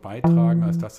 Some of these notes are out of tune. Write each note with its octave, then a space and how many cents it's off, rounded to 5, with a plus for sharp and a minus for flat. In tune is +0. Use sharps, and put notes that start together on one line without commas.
E3 +35